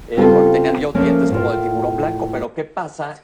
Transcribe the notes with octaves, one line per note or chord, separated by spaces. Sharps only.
C#3 G3 C4 F4 F#4 A4
F3 A3 A#3 C#4 A#4 C#5
A2 F4 A#4